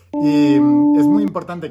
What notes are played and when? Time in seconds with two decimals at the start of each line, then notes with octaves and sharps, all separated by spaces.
0.14 D4